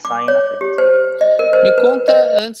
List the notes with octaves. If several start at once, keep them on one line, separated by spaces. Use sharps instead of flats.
D6
C#5
G4
C5
D#5
A#4
C5
B4
D#5